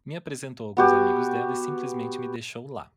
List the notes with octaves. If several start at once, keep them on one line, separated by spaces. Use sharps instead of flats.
B3 F#4 G4